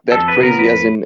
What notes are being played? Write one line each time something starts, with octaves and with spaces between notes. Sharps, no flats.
F2 A4
B4
C#3 F#3 B3
A#4
F2 B4